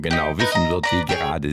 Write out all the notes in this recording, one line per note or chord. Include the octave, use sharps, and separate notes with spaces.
D#4 G4
D#4 A#4 B4
D#5 A#5
B4 D5 A#5
G#4 A#4 C#5 G5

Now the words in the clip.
genau wissen wird wie gerade